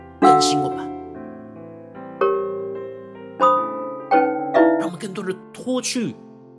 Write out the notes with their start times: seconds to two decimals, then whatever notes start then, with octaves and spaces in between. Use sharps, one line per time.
0.22 D4 F#4 A4 F5 F#5 E6
2.21 G4 A#4 C#5
3.40 D4 C5 B5 D#6
4.11 C#4 D#4 B4 C#5 G5
4.54 D#4 E4 B4 D5 E5 F5